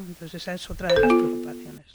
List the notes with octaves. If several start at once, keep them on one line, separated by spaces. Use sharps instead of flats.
C5
A4
B3
F4